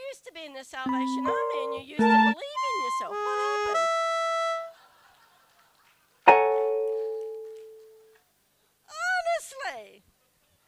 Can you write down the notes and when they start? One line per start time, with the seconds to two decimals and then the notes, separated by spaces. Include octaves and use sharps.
0.86 C4 B5
1.25 A#4 D5 C6
1.99 A3 A#4 A5
2.57 C6
3.10 G#4
3.74 E5
6.28 A4 C#5 F#5 G#5 A#5